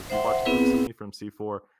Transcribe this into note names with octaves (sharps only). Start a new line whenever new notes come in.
C5 E5 F#5 G5 C6
B3 C4 E4 G#4 B4